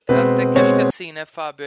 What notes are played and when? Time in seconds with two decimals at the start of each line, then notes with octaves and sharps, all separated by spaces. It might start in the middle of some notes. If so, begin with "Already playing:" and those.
0.09 B2 G#3 C4 B4
0.55 B2 G#3 C4 C#5